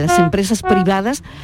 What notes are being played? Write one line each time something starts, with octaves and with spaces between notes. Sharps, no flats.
F4
F#4